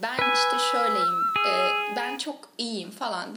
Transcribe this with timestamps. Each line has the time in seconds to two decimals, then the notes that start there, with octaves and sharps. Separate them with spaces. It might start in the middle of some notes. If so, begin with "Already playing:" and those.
0.19 B4 G#5 E6
1.36 G#4